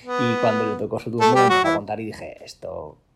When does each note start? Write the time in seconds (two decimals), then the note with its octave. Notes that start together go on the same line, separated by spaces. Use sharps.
0.04 B3
1.20 A3 A4
1.35 G3 G4
1.49 F#3 F#4
1.64 E3 E4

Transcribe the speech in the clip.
Y cuando le tocó su turno me empezó a contar y dije, esto,